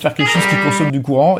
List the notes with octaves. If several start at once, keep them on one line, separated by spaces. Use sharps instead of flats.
G#4
A#4
G3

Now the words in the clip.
faire quelque chose qui consomme du courant.